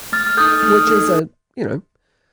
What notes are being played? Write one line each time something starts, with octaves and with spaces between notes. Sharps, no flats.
A3 F6 A6
F6
D#4 A4 D#6 G6
A3
D#4 A4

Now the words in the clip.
which is a, you know,